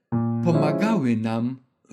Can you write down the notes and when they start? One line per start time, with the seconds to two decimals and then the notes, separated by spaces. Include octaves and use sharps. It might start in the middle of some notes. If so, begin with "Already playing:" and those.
0.12 A#2
0.53 F3 G#3 C#4 E4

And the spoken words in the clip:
pomagały nam